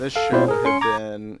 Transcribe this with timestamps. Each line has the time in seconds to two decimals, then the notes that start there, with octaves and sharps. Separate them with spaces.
0.16 A4 F5
0.32 B2 C4 E4 F4 C5 D5
0.48 G#4 A#4
0.65 C#4 C6 C#7
0.81 A#5 D6 G#6